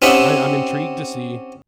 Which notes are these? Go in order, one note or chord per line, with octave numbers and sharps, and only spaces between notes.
C4 C#4 D#4 G4 E5 F#5